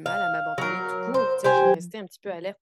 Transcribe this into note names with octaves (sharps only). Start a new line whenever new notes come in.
F5
F#3 A#4
C5
G4 C5 G#5